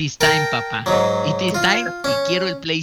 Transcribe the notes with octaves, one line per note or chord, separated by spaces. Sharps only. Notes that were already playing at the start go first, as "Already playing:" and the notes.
A#4 G5 A5
G#2 F#3
F4
C#4